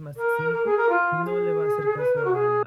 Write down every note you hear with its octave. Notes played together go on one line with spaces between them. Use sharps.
A#4
A#4
G#4
A#4
F4
G#4
B4
A#4
F#4
G#4